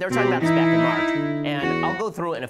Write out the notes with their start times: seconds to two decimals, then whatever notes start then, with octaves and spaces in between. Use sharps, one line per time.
0.10 B2 C4 G4
0.41 E3 D#4 E4
1.15 D3
1.62 E2 F#4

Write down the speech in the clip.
They were talking about this back in March, and I'll go through it in a